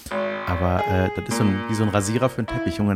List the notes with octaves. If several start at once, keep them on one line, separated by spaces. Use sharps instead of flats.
G#1
G#4
A#2
E4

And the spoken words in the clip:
Aber äh, das ist so ein, wie so ein Rasierer für einen Teppich, Junge.